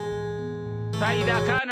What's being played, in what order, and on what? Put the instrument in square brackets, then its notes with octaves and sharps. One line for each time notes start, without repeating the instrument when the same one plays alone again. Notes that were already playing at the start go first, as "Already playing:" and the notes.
Already playing: [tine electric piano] A2 E3 B3 [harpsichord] G#3
[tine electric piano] B1
B3
A2
[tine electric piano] E3 [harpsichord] A3
[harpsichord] G#3
[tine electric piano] B1 [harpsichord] F#3
[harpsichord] G#3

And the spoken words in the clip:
فإذا كان